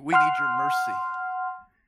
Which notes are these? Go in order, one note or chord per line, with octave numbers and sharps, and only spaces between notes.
F#5 C6 F6